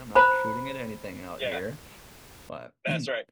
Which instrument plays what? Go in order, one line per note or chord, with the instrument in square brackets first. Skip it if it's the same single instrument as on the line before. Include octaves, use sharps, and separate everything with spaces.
[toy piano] C5 A#5 B5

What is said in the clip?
I'm not shooting at anything out Yeah. here. But that's right.